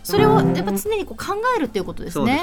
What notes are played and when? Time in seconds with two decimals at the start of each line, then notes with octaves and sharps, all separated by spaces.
0.09 F3
0.18 C2 C3 E3 G3
0.33 E3
0.44 E3
0.48 F3
0.63 G3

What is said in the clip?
それをやっぱ常にこう考えるっていうことですね。